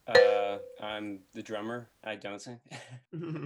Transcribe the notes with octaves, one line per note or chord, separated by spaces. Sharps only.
B4 C5